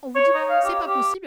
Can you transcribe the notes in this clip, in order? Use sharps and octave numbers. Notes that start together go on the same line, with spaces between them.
C#5
D#4
F5
G4
G4